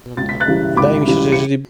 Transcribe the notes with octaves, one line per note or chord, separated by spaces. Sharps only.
C#2 A6
B6
F#6 A6
C#3 E3 G3
C#2 B5 D6
C#3 E3 G3
C#7